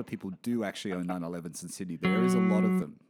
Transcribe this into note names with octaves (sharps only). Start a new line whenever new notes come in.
F#3